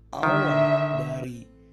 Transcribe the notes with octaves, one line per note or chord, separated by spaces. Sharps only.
D3 D#3 E5